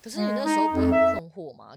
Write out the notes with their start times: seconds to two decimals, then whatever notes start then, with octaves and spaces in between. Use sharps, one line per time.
0.16 G#3
0.45 D#4
0.73 F2
0.92 E5